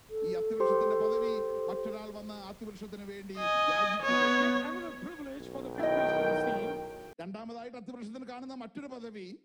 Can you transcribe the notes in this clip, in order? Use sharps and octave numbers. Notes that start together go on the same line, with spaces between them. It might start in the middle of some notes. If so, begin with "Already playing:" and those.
A4
G4 C5 C6
D#5 G#5
B3 C#5
B1
D#3 E4 D#5 G5